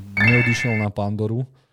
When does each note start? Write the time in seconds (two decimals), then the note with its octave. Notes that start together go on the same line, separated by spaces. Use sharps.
0.17 C#7
0.20 A6
0.24 C7
0.27 E7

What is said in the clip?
neodišiel na Pandoru,